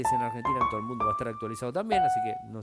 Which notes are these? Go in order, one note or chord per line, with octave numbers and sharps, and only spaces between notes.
A5
C6
C#6
D6
F#5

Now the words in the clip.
es en Argentina en todo el mundo va a estar actualizado también, así que no